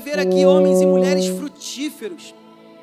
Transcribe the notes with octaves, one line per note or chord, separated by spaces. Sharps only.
F#3